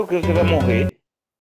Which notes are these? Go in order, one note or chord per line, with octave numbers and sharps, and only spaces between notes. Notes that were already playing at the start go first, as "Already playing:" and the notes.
F#2 G3
D3
F#2
G3
F#2 F#3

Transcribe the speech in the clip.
o quê? Você vai morrer?